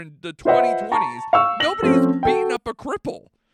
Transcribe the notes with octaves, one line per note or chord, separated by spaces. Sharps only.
F4 B4 C5 D#5 E5 F#5
A5 A#5 C#6
F5 C#6 E6
A#6 F#7
F3 A3 C4 C#4
F#4 A4 G5